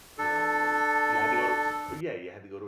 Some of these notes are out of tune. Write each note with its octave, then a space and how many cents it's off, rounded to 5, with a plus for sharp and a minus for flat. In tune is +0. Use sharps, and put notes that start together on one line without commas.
D4 +25 A4 +0